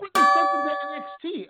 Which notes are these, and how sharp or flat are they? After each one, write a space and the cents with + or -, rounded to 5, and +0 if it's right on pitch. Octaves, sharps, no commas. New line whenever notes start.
D5 -40 G5 -25 D6 +0